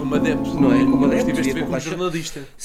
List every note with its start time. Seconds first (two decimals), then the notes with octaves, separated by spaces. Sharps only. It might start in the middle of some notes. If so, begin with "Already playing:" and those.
Already playing: C4
0.13 E2 C#3 F3 A3 C#4
0.57 F#2 C#3 F3 B3
0.73 C4
0.88 B3
1.02 F3 A3 C4 F4